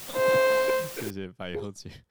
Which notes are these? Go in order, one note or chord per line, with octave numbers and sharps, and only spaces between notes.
C5